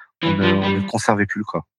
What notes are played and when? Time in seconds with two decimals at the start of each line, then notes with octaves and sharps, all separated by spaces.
0.23 E3
0.44 F3
0.64 G3